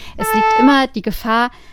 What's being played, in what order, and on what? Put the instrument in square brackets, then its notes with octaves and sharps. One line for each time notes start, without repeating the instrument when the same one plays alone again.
[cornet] A4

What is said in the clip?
Es liegt immer die Gefahr